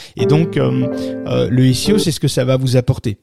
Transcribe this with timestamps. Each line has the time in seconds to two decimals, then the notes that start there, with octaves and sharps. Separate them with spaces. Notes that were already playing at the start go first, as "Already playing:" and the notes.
0.19 A2 G3 G4
0.60 A3
0.71 C4
0.82 D5
0.92 C5
1.85 D3 G3 A4